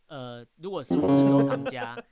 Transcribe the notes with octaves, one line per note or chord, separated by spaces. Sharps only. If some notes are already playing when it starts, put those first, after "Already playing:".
F2
D3
F#2
C#3